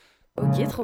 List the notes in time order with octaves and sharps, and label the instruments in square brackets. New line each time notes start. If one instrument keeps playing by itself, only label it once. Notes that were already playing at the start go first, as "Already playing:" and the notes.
[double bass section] D#2 C#3 G#3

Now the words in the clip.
Ok, trop